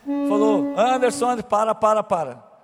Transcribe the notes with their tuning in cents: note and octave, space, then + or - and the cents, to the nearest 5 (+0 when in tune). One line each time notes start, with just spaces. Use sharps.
C#4 +40
C#4 +30